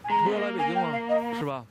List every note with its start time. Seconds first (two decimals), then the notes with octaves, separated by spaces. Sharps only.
0.04 G#5
0.10 G#3 A#5
0.26 C4
0.35 A#3
0.59 A#3 G#5
0.75 G5
0.93 F5
1.09 D#5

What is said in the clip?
不是要来北京吗？是吧？